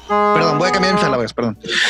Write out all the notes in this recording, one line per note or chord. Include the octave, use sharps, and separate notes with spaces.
G#3 G#4
B3
G#4
G#3